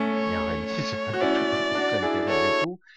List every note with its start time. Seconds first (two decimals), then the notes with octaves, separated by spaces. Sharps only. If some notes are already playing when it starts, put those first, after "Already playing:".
Already playing: A3 C#4
0.13 C#5
0.67 C#5
1.13 F#4
1.20 C#4 E4 D5
1.75 D4 F#4
2.02 E4 G#4
2.29 F#4 A4 C#5